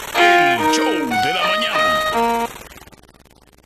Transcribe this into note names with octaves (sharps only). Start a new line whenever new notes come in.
F4 G5
D#4 A#4
F#5
D#5
D#5
A#3